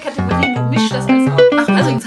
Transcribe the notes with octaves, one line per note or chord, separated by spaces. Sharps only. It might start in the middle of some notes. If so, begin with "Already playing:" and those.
F#2
F2
F#5
B2
A3
C2
C4
C#3
B4
D4
G3
C3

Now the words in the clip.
Kategorien. Du mischst das alles auf. Ach, also, übrigens,